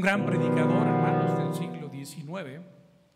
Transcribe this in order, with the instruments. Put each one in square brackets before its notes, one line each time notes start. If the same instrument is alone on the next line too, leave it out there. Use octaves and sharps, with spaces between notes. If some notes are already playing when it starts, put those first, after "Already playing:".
[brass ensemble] B2 D#3 F3 G3 B3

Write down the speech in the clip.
gran predicador, hermanos, del siglo XIX,